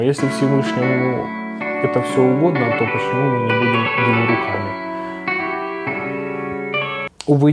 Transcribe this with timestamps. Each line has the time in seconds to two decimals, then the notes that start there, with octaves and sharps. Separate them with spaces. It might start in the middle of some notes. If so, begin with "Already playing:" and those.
0.18 F#3 A3 C#4 E4
0.66 E4
0.82 D4 F#4
0.98 E4
1.61 D4 F#4
2.09 D3 G3 C#4
2.55 D4 F#4
2.71 F#4 A4
2.87 G4 B4
3.50 G4 B4
3.62 G4 B4
3.74 A4 C#5
3.85 A4 C#5
3.98 F#3 C#4 G4 B4
4.13 F#4 A4
4.29 E4 G4
4.44 E4
5.28 F#4
5.40 E4 G4
5.87 C#3 G3 C#4 F#4 A4
6.74 D5
6.81 A4 C#5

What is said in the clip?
А если Всевышнему это все угодно, то почему мы не будем его руками? Увы,